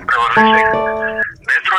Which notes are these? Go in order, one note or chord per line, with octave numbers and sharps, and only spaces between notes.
A3
D5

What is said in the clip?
prevalece dentro